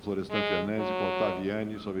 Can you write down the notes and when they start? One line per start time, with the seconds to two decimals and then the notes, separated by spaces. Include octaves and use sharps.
0.31 G#3
0.77 F#3